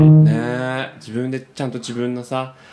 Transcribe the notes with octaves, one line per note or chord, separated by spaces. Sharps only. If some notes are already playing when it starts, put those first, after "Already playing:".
Already playing: D#3